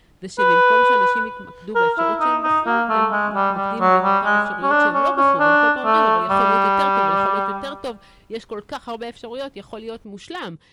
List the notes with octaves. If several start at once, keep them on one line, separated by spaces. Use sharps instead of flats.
B4
A#4
E4
D#4
D#4
A#3
A3
G#3
G3
G3
F#3
G3
G#3
C#4
D4
C#4
C#4
D4
A3
G3